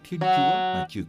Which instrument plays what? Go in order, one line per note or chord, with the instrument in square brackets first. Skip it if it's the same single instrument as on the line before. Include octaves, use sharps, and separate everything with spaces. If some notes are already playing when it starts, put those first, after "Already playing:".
[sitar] F#3